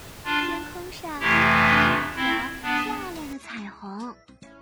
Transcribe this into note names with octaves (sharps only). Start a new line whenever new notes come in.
D4 F4
F2 C3 E3 A3 E4 G4
D4 F4
C4 E4
B3 D4